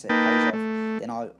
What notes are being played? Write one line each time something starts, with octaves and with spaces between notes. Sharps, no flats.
A#3 D#4 B4 G5 A5
A3